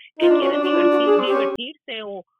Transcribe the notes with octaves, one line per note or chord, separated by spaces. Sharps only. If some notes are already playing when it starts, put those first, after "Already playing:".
D#4 F4
D4
C#4 F#4
D4
D4 F#4
E4
F4
F#4
G#4
C4
G4
C#4